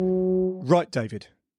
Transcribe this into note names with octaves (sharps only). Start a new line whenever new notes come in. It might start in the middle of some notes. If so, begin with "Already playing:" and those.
Already playing: F#3